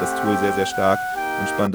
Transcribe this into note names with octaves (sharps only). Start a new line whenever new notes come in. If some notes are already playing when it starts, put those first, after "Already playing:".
Already playing: A3 C4 G4 F#5
G5
F#5
A#3 D#4 G4 G5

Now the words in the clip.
Das Tool sehr, sehr stark und spannend.